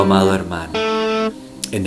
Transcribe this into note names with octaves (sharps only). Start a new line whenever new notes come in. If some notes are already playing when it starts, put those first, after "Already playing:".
Already playing: G3
A3